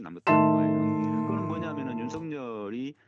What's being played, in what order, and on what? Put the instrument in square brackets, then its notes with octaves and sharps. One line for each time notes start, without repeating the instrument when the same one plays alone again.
[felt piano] A2 D#3 E5 A5 C6 E7